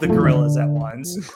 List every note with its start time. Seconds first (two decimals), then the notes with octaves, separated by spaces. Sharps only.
0.05 F3
0.10 A3
0.15 F3
0.20 D#3
0.25 D3